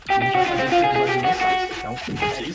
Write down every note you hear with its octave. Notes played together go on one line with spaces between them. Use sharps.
G4
G4
F#4
F4
C4
F4
G#4
G#4
G4
F#4
F#4
G#4